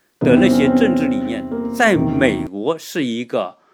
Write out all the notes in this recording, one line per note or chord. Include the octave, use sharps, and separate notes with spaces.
E2 C3 D#3 G3 B3
C4
C#4
C4
A#3
E2 C3 D#3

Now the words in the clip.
的那些政治理念，在美国是一个。